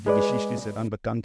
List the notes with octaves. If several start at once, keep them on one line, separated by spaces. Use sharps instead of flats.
G#3 B4 D5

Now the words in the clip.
die Geschichte ist ja dann bekannt.